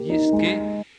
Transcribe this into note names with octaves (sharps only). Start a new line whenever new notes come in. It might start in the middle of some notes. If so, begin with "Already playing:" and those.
Already playing: A#3 G4
D#4
G#3